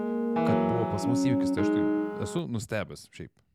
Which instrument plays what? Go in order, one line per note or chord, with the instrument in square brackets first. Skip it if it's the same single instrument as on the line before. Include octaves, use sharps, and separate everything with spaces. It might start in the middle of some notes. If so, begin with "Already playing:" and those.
Already playing: [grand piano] G#3 [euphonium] A#3
[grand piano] E3
F#3
[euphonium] C#4
[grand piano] G#3 [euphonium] D#4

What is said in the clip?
Kad buvo pas mus įvykis, tai aš tai esu nustebęs šiaip,